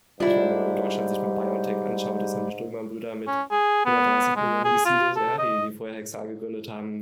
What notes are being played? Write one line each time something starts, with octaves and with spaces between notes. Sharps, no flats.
G#2 G3 D4 E4 F4
C#4
G#4
B3
G#3
G#4
F4
A4
D#5